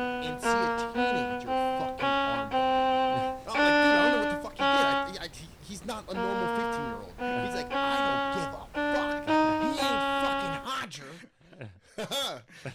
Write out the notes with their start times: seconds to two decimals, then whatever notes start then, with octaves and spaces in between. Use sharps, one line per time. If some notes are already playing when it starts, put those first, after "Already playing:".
Already playing: B3
0.43 A#3
0.95 B3
1.47 C4
1.99 C#4
2.51 C4
3.55 D4
4.59 C#4
6.15 A#3
7.19 B3
7.71 C#4
8.75 D4
9.27 D#4
9.79 C#4